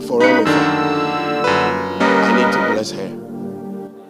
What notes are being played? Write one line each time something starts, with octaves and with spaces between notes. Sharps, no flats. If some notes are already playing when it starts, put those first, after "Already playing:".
C#3 D#4 B4 B5 C#7
F#2 D3 D#3 D4 E6
F#2 B4
G3 A#3 C#4 A#4 B4 D#5